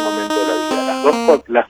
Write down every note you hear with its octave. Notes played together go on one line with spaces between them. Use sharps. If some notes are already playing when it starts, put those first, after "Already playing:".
Already playing: D#4
D#4
C4
A#3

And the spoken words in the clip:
momento de la vida. Las dos, las